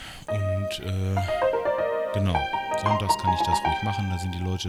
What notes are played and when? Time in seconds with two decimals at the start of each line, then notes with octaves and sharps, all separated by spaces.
0.28 D#5
1.17 F5
1.28 D#5
1.42 C5
1.53 A#4
1.65 D5
1.78 D#5
2.35 G5
2.53 A#5
2.71 D#5
2.86 C6
2.91 A#5
3.09 A#5
3.27 G#5
3.40 G#5
3.52 A#5
3.65 G5